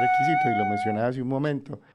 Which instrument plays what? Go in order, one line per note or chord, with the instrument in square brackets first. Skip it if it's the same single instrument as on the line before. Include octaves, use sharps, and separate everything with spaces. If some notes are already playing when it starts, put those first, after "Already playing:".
Already playing: [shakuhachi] F#5